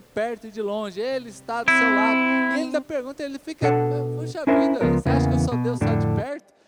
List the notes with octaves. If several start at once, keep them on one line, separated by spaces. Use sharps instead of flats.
C4 E4
B2 D4 A4 F#5
C#4 D4 E4 A#4 C5 E5
C#2 F3 B3 A#4
E2 C#3 E3 A#3 B3
B2
F2 A2 D3 D4